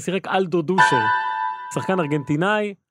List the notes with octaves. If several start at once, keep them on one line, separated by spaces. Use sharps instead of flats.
A5 B5 F#6 G6 A6